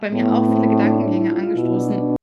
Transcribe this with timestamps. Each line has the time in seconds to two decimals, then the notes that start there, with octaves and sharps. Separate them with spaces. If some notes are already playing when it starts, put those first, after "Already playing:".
0.11 A2 B3
0.48 C4
0.84 D4
1.08 E4
1.32 F4
1.56 B2 E4
1.73 D4
1.91 D4